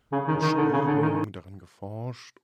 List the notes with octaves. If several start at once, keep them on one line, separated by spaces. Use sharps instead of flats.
C#3
D#3
D#3
D3
C#3
D3
D#3